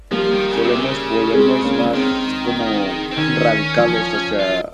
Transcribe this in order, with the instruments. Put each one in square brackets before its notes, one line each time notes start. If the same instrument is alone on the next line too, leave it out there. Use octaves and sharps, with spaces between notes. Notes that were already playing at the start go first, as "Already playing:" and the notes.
[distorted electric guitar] F3 [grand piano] G3 A#3
[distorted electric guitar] D#3
C#3
C3
C#3
[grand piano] G#3 C4
A#3 C#4
[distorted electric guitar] D#3 [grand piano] G#3 C4
[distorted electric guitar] C4
[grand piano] D#3 [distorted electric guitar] C#4
[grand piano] F3
[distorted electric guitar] F4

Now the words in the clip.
solemos volvernos más como radicales hacia,